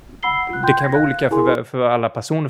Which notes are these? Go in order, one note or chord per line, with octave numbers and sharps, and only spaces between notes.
F#5 B5 E6 C7 G7
F4 F#6
F4 G5 C6 G6
G#6 A#6
F5 F#6
E4 G#4 A#4 G#5 C6